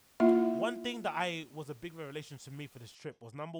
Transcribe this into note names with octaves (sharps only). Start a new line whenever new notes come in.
A#3 E4 F4 E5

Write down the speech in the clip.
One thing that I was a big revelation to me for this trip was number